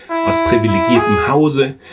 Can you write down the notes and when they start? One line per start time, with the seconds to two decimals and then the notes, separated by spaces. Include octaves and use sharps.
0.10 E4
0.68 E4
0.96 G#4